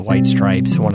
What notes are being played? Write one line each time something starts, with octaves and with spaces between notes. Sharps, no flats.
B2 G3 C4
D3 F3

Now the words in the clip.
white stripes. One